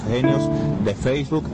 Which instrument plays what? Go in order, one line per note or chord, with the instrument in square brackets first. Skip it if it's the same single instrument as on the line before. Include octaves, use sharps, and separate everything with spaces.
[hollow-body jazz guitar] D3 A3 E4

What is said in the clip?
genios de Facebook